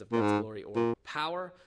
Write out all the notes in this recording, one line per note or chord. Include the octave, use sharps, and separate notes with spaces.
A#2
G#2
A#2